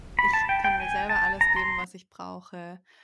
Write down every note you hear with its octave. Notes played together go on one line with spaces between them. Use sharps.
B5
A5
G5
G5
G#5
A5
A#5
C6